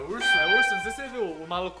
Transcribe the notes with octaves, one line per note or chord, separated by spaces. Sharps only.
G5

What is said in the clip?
urso? É urso, não sei se você viu, o maluco